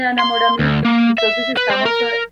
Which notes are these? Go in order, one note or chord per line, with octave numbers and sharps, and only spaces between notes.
C6
D2
A#3
E5
B4
C4
A#4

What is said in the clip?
dan amor a mí. Entonces estamos eh,